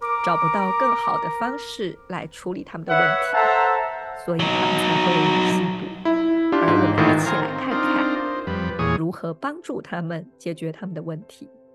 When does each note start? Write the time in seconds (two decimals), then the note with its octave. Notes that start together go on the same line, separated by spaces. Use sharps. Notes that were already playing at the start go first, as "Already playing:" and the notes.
0.02 A#4 D6
2.89 B4 C#5 E5 F#5
3.34 A4 C5 E5 F#5 A5 A#5
4.40 F#3 D#4
6.05 E4
6.52 D4 F4 G4
6.68 G#2
6.97 A1 A2 D#3
7.26 C5 F5 G#5 A#5
7.49 C4
7.71 C4 D4 D#4 F4 A#4
8.16 C5
8.47 F2 G3 B4
8.79 E2 A#2 G#4 C#5 D#6